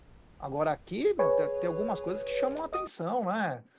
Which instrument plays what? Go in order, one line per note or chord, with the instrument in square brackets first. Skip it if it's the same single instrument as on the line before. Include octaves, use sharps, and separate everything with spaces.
[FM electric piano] G#4 B4 C#5
D#5 D#6